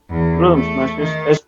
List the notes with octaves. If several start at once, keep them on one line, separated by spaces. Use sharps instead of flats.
E2
A3
D#3